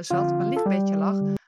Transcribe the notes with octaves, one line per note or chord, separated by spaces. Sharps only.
D3 F3 C4 F4 F5
A4
G3 G4
D3